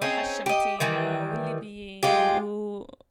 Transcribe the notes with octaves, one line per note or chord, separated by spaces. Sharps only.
C4 C#4 D#4 G#4
G4 D#5
D#3 E3 G3
G#3 F4 G4